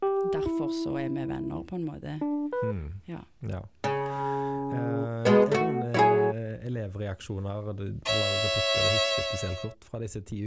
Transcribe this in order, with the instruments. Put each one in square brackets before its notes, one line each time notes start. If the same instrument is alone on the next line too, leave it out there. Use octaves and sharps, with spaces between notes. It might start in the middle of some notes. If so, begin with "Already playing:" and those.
[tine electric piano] G4
E4
D4
B4
[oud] C#3
B2 G#3 B3
A3 F#4
F#3 E4 G#4
[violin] C#5 E5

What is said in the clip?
derfor så er vi venner, på en måte. Mm. Ja. Ja. Eh, er det noen eh, elevreaksjoner eller replikker du husker spesielt godt fra disse ti